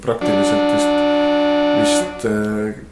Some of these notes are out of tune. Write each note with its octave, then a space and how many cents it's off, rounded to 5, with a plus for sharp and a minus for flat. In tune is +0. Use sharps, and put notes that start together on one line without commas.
F#3 -25 D4 +0